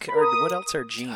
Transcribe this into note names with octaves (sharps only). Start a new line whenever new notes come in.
B5
A#4
D#6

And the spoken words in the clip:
c- Or what else are jeans?